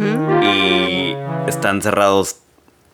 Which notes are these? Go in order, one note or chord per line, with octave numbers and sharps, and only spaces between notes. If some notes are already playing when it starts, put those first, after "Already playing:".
Already playing: D#3
A#3 F4 G4
F#3
C#3
E3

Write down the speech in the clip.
Y están cerrados